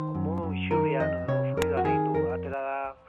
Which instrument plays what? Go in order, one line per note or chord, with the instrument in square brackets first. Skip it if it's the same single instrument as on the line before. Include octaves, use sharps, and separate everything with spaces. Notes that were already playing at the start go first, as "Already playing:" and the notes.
Already playing: [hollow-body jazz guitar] D#3 C5
F#2
F#2
D#3 A#4
F2 D#5
C3 C#5
F2 A#4
F#4
D#3 G#4
F2 A#4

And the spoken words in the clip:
modu isurian, o, fluidoan egin du, atera da